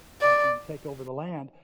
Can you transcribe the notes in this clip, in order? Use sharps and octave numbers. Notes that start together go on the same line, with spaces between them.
D5